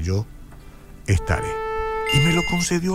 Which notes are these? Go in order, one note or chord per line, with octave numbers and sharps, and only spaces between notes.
A4
C7 F7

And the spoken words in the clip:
yo estaré. Y me lo concedió